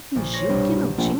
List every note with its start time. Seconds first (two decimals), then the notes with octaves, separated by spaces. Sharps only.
0.15 A#1
0.33 C5 C#5 A#6
0.49 C2 G2 B2
0.98 A#1 B2 A3